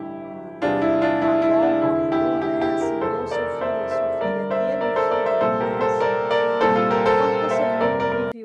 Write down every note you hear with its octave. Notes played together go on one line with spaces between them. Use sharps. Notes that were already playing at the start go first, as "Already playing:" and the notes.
Already playing: A1 G2 D3 E4 G4
E2 C3 G3 D4 F4
E4
D4 F4
E4
E4
D4
F1 E2 D3 E4
E4 G4
E4 G4
E4 G4
G4 A#4
F1 E2 C3 F3 A4 C5
A#4 D5
C5 E5
C5 E5
G1 G2 D3 A#4 D5
C5 E5
A#4 D5
A4 C5
A#4 D5
C5 E5
C2 A#2 F3 A4 C5
G4 A#4
A4 C5
A#4 D5
A#4 D5
C2 A#2 G3 A4 C5
F4 A4
G4 A#4
A4 C5
C5 E5
G1 F2 C3 A#4 D5
A#4 D5
A#4